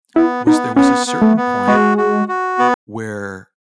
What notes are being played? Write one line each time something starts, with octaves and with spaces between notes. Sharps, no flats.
B3 E4
B3 D#4
B3 C#4
B3
A3
B3
G#3 F#4
F#4
F#4
B3